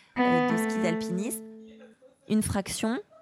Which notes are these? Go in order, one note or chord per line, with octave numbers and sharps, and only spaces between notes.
B3
A3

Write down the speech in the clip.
de ski d'alpinisme, une fraction